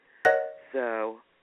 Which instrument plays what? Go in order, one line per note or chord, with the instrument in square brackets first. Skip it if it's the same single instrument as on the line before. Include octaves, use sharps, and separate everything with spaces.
[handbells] A#4 C#5 D#5 F#5 F#6 A#6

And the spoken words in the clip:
So,